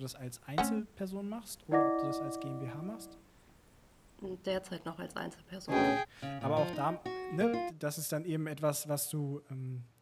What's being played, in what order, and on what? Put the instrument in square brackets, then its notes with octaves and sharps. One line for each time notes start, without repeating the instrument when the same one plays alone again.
[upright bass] A3 A#3 [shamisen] C4 C#4 F#5
[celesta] E4 D5 D#5 F#5 D6 A#6
[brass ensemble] D2 B2 C#4 [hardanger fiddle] G#4 G5
[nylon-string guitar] C#3
A#2
F3
D#4
F#4
A#3
F4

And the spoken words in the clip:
das als Einzelperson machst oder ob du das als GmbH machst? Derzeit noch als Einzelperson. Okay. Aber auch da, ne, das ist dann eben etwas, was du ähm,